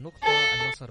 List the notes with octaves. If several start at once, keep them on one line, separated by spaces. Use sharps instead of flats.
A4